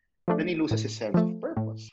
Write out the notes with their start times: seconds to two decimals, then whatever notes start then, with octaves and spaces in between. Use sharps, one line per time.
0.28 F3 A3 D4
0.71 A2
1.14 F3 A3
1.57 A2